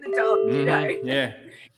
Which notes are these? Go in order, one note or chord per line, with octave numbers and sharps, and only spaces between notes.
G4
E5
A4
G4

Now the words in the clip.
the dog, you know, yeah.